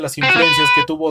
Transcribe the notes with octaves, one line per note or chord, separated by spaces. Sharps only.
C4
F#4
A#3
B4